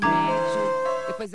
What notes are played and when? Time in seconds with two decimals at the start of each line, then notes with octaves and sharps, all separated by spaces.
0.02 D2 D3 E3 A#5 D6 G#6
0.27 C5
0.85 C#5 E5